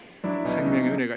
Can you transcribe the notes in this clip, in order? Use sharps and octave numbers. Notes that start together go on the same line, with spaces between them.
F#3 D4 E4
B2 C#4 D#4
F#3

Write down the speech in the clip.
생명의 은혜가